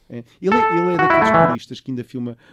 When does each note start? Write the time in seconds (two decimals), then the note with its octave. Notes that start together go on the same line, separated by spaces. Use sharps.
0.52 A4
0.99 F#4
1.10 E4
1.22 A3
1.34 E3